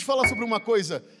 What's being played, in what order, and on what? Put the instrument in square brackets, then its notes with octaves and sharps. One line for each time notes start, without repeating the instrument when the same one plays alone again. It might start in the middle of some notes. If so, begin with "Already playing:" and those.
[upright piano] C#7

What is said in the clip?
te falar sobre uma coisa